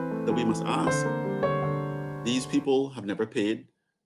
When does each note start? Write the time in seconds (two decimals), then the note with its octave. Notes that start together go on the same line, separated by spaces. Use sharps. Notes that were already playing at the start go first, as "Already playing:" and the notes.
Already playing: E3 C4 B4
0.11 A3
0.31 E3
0.49 E3
0.68 C4
0.87 D3 C5
1.05 A#3
1.25 G3
1.43 D3 C#5
1.63 D3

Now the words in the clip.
that we must ask. These people have never paid